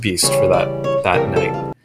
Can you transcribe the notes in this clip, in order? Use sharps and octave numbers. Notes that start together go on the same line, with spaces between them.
C#3 E3 G3 C#4 C#5
D5
C#5
F2 C#3 E3 G3 A#4
A4
F4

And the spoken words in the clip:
beast for that that night